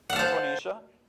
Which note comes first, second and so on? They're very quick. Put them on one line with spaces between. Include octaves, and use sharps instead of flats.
F#5 F5 A5 C5